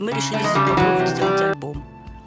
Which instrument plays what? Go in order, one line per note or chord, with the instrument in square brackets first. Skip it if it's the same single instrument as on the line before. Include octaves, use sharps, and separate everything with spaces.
[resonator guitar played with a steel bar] C#3
C#3 A3
G#3
C#3 G3
G3
E3 F#3
C3
E3 G3